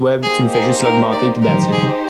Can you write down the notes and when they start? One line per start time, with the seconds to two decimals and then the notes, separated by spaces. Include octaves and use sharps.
0.23 A#3 D#4 G4 G#4 C5
0.53 G#4
0.83 A#4
1.12 D5
1.42 D#4 G4 A#4 C5
1.72 G#4